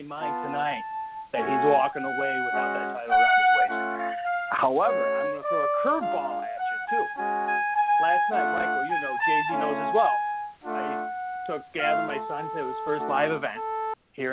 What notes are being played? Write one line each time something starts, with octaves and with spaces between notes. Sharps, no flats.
B3 F4 A5
A3 C#4 F#4 G#5
F#5
G#3 C#4 F#4
F#5
A3 C#4 F4 F#5
F5
F5
A3 C#4 F#4 C#5
D5
G#3 D4 F4 F5
F5
F#5
G#5
G#3 C#4 F#4 G#5
G#5
G#5
A3 D4 F4 F#5
G#5
A5
A3 C#4 F4 G#5
A3 D4 F4 F#5
A3 F4 F5
A4
A3 D4 F#4
A4